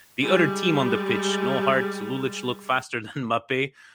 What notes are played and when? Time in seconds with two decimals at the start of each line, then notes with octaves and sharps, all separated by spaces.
0.21 G3 G#3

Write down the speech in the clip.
the other team on the pitch. No heart. Lulic looked faster than Mbappe.